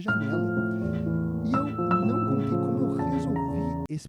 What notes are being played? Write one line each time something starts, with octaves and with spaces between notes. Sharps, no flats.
A2 F6
F3
A2
E2
E3
A#3
A2 E6
F3
E6
A2
C#3
F3
C#3
E2 A5
C#3
A#5
E2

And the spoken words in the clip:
janela. E eu não contei como eu resolvi esse